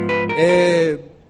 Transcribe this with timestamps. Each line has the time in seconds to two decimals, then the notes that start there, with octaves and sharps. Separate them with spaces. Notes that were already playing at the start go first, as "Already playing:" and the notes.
Already playing: G#2 F3 B3
0.09 B4
0.29 A#4
0.49 A#4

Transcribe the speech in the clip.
é,